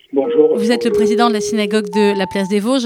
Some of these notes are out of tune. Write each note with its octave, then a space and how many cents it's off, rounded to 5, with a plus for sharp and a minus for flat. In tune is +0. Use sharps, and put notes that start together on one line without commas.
A#4 +25
G#4 -5
A5 +10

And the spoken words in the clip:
Vous êtes le président de la synagogue de la Place des Vosges.